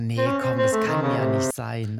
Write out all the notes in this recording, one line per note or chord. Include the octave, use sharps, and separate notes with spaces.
C4
C#4
C4
C4
A3
D#3
C#3
C3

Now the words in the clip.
nee, komm, das kann ja nicht sein.